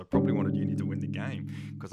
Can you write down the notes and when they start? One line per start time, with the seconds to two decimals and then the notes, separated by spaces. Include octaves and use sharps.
0.13 G#2 D3 G3 C#4